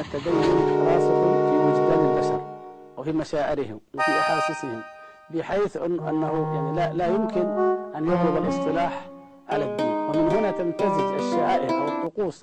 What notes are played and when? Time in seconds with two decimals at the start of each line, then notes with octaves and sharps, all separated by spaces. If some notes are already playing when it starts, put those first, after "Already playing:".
0.29 D3 G#3 F#4 A#4
3.99 D#5 G5 A#5 D#6
5.99 D#3
7.01 A3
7.31 G#3
7.55 F#4
8.07 F3
8.46 C#4
9.51 G#3
9.79 D#4
10.14 D#4
10.30 G4
10.79 G3
10.99 G4
11.19 B3
11.32 F4
11.52 C4
11.69 E4
11.87 D4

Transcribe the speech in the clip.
التدين راسخ في وجدان البشر وفي مشاعرهم وفي أحاسيسهم بحيث أنه يعني لا, لا يمكن أن يغلب الاصطلاح على الدين. ومن هنا تمتزج الشعائر أو الطقوس